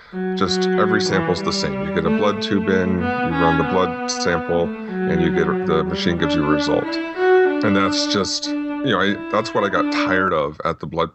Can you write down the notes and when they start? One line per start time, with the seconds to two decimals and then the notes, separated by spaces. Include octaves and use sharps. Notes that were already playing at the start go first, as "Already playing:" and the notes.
0.13 F#3
0.45 F#3
1.08 E3
1.40 G3
2.04 A3
2.36 A3
3.01 B3
3.32 C#4
3.65 B3
4.60 A3
4.92 F#3
5.89 G3
6.21 D4
6.85 E4
7.17 F#4
7.49 D4
8.44 D4
9.08 E4
9.73 D4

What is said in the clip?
just every sample's the same. You get a blood tube in, you run the blood sample, and you get the machine gives you a result, and that's just you know I, that's what I got tired of at the blood